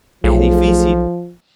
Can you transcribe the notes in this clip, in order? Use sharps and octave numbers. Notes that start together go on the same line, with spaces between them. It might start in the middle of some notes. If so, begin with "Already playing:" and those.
B1 F3 A3 F4 G#4